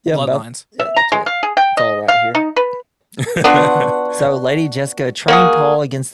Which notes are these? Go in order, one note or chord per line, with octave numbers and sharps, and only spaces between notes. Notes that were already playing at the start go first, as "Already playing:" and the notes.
E5
A#5
G#3
F5
G#4
G5
D#5
F5
D#4
B4
B3 D4 F4 F#4
A#3 F#4 G#4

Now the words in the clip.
Yeah, about- bloodlines. Yeah, that's what. It's all right here. So Lady Jessica trained Paul against